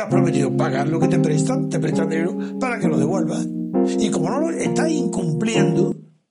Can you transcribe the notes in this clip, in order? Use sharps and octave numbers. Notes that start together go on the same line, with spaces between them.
C#3 G#3 C4 F4
D#3 G3 C4 G4
G3 C#4 G#4
F3 A#3 D#4
G3 C4 F4 A#4
F3 A#3 F4 A#4
D#3 G3 C#4 F4 A#4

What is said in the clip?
has prometido? Pagar lo que te prestan, te prestan dinero para que lo devuelvas. Y como no lo estás incumpliendo,